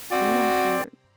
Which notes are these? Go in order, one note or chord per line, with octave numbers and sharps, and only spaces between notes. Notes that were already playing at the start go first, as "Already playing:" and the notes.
C4 F#4 D5